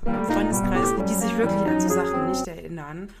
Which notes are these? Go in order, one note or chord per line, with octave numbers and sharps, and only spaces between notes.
G3 A#3
A3
A#2 A#3 D#4
B2 G3 B3
B2 B3
A2 A3 G4
A2 A3
F#2 F#3 G3
A#3
E2 E3 G3
F#2 F#3 D#4
F3
F#2 F#3 G#4
C4